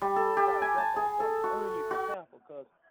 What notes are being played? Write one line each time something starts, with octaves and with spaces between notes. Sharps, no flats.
G3
A4
G4
G#5
A5
G#4
A4
F#4
F#4